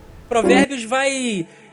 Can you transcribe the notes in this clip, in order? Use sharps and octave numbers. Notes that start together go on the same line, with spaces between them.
G3 C#4 F4